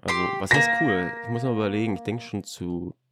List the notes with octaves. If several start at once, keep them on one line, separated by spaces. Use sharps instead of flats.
G4 C6
A#3 C4 A#6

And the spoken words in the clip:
Also, was heißt cool? Ich muss mal überlegen, ich denke schon zu,